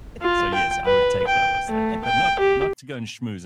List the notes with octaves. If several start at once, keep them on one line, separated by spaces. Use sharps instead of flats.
F4
G5
B4
G5
A3
G5
G4